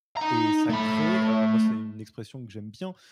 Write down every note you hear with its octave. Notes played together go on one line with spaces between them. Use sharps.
D#4 A#5
A3 B5